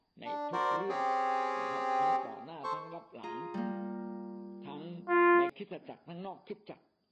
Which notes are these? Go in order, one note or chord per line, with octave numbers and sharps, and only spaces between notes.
D4
F#4 A#4 C5 D5
C4 C#4 G4 G#4
A4 C5 C#6
F4 G#4 A#5
G3 A#3
F4